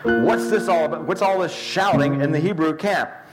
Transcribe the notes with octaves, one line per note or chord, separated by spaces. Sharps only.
A#3 F4 F#6
C#3 C#4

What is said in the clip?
What's this all about? What's all this shouting in the Hebrew camp?